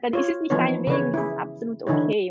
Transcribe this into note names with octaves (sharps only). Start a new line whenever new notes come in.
F4 C#5
E3 F3 B3 D#4 C#5
C#3 E3 B4 C#5
E4 G#4
D3 E3 D#4 E4 C#5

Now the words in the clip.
dann ist es nicht dein Weg und es ist absolut okay.